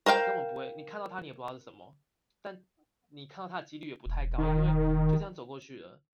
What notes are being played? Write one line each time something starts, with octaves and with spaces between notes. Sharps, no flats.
A#4 C5 F5 G5
E1
D#3